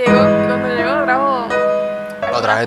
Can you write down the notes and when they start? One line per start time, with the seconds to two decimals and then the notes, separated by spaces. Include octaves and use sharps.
0.06 G#1 G2 E3 G#3 B4 D#5
0.78 E4
1.50 B4 D#5
2.22 C#5 E5